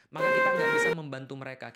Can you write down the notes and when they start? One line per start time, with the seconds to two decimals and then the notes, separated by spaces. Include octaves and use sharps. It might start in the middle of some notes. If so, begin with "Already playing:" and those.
0.20 C5
0.59 A#4